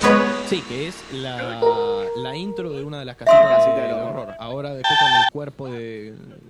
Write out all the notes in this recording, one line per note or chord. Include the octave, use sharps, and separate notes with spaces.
G#3 B3 B4 C#5
A#4
E5 C6 E6
G5 A5